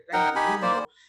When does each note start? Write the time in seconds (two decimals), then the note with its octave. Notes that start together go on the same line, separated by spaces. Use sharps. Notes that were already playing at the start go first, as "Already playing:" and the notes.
0.13 D#4 A#4 F#5 G5
0.36 D#4 G4 G#5 B5
0.62 A#3 C5 D5